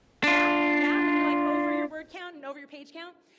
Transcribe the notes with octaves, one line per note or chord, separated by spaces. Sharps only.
D4 F4